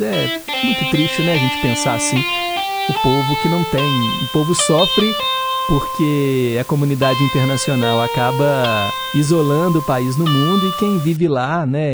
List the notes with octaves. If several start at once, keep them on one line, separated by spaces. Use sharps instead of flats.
E4
D4
C4
C4
D4
F4
G4
A4
C5
D5
C5
D5
C5
C5
A#4
C5
D5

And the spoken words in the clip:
É muito triste, né, a gente pensar assim. O povo que não tem. O povo sofre porque a comunidade internacional acaba isolando o país no mundo e quem vive lá, né,